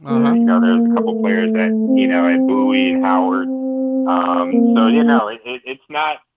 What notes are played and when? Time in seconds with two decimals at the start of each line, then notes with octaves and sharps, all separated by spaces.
0.10 A#3
0.99 A3
1.88 C4
4.53 A#3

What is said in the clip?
Uh-huh. Uh, you know, there's a couple players that, you know, at Bowie and Howard. Um, so, you know, it, it, it's not,